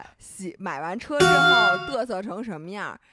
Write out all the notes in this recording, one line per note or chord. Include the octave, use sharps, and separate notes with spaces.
F#4 F5